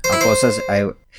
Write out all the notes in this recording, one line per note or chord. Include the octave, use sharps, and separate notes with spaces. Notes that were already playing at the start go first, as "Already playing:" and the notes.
C5
E4
C5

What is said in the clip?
o cosas, eh,